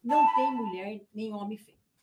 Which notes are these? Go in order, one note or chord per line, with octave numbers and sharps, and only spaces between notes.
A5
B5
A5